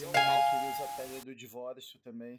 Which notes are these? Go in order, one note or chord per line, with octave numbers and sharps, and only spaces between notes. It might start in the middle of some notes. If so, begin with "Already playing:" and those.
F5 G#5